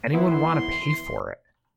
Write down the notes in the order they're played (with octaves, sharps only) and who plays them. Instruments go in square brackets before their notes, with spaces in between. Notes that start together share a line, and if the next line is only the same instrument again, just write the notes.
[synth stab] E3 B3 E4 [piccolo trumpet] C6